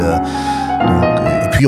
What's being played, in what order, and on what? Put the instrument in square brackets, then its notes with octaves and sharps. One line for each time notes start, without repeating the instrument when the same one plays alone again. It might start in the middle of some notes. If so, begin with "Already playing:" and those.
Already playing: [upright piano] D2 C#3 F#3
F#5
G#5
G#5
G5
F#5
B1 A#2 F3 F5
D#5
E5